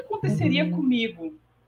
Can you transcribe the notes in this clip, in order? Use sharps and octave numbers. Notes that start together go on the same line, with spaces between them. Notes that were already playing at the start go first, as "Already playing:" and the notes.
C#3
G#3
D#3
A#2
F3